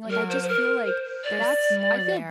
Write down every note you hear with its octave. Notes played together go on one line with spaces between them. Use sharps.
A#4
C5
C5
A#4
C5
D5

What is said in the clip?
Like I just feel like There's that's more I feel there.